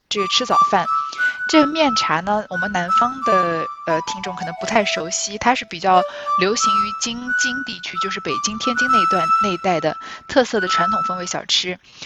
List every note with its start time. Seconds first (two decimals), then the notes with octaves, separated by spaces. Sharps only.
0.18 D6
0.51 D6
0.85 E6
1.19 F#6
1.53 E6
1.86 E6
2.54 F#6
2.89 E6
3.22 D6
3.90 B5
4.07 A5
4.24 F#5
4.41 F#5
4.57 E5
5.93 D5
6.26 D6
6.60 E6
7.28 F#6
7.96 E6
8.30 D6
8.64 E6
8.75 F#6
8.88 E6
10.58 F#6
10.67 E6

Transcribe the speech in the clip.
去吃早饭，这个面茶呢，我们南方的呃听众可能不太熟悉，它是比较流行于京津地区，就是北京、天津那一段那一带的特色的传统风味小吃。